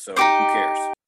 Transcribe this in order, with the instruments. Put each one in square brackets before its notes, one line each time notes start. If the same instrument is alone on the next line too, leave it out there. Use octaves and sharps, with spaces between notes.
[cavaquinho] D#4 G4 C5 D6